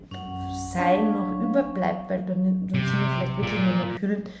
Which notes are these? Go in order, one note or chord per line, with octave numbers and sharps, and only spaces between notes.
F#2 C#4 F#5
F#3 D4 C#5 F5 C#6
C3
A#2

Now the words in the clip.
Sein noch überbleibt, weil dann, dann sind wir vielleicht wirklich nur noch Hüllen,